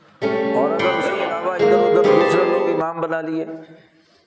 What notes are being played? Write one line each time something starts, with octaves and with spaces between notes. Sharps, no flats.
G3 A3 C#4
D5 F#5 G5 B5 C6
G#3 A#3
G3 B3 D#4 G4 G#4 C5
A5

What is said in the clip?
اور اگر اس کے علاوہ ادھر ادھر دوسرے لوگ امام بنا لیے،